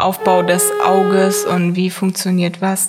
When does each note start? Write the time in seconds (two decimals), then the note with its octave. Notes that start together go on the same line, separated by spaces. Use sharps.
0.19 A4
0.55 G#4